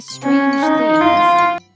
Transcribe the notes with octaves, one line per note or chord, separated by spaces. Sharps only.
C#4
D#4
F4